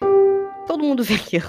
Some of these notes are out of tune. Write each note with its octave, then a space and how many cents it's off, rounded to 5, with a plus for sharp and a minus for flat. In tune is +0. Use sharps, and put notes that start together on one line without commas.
G4 +0